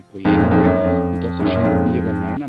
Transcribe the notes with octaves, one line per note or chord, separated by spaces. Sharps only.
F2 G#2
F#2 A#2
F2 G#2
F#2
F2
G#2
F#2
A#2
F2 G#2